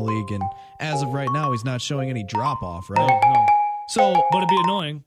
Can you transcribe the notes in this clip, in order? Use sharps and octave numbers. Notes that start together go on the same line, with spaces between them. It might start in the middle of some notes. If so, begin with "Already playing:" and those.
Already playing: G4 C5 F5
C6
G5
G4 A#4 C#5 F5 G#5
C#6
C#6
G#4 C5 F5
A#5
C6
C5 G5 A#5
G5
G#5
G#5
G#5
C5 F5 G5
G#5
A#5
A#5
C6
A#5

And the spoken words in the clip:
league. And as of right now, he's not showing any drop off. Right? No, no. So, but it'd be annoying.